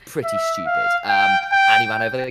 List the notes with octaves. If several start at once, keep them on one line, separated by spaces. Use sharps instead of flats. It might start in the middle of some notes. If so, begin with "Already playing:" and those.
E5
F5
G5
G5